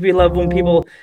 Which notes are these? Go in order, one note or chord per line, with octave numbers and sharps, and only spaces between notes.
C#2 F3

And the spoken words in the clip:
We love when people,